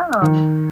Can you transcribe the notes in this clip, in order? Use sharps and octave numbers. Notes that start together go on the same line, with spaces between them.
D#3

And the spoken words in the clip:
anos.